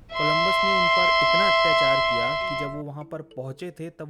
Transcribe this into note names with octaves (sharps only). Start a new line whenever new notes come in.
E5 C6